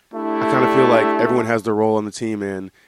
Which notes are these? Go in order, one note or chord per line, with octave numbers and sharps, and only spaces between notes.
A3 D4 E4 G4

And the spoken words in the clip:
I kind of feel like everyone has their role on the team, and